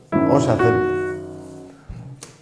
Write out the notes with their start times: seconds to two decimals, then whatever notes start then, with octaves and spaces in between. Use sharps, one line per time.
0.12 F#1 F#2 D#3 F#3 C#4 E4
0.59 F#4